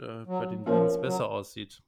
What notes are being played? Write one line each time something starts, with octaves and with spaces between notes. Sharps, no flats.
F#3
F3 A#3 C#4 F4 A#4 C#5
F#3